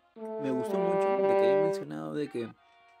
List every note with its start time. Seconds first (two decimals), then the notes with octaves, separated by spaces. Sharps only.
0.18 A3
0.68 G3
1.18 G3